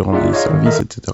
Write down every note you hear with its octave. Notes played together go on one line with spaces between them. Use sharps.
D#4 F4 G#4 D5 E5 F#5
C#5 D#5 F5
D#3
A4 A#4 D#5 E5